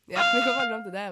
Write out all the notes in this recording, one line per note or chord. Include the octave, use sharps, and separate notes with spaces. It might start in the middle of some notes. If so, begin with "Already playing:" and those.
F5